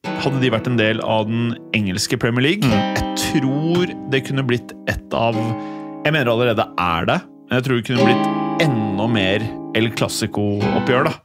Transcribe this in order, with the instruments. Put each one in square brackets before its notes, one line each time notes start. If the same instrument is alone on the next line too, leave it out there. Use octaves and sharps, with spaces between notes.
[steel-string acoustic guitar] D#3 F#3 B3 E4 A4
G3 C4 D#4
D#3 G#3 C#4
D#3 G#3 C#4 E4 G4
A#2 G3 B3 E4 A4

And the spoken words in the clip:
Hadde de vært en del av den engelske Premier League, jeg tror det kunne blitt et av Jeg mener allerede er det, men jeg tror det kunne blitt enda mer El Clásico-oppgjør. da.